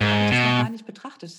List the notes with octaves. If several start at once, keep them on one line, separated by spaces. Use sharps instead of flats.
G#2
B2